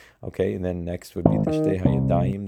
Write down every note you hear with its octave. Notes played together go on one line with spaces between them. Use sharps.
G#1
D#3
C2